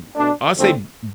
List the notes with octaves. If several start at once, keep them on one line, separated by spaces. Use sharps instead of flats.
B2 A3 D4
D2 D3 F3 A3 C4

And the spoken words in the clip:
I'll say